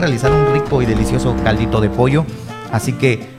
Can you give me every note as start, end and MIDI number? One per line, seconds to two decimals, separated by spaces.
0.24 0.62 68
0.69 2.25 36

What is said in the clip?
realizar un rico y delicioso caldito de pollo. Así que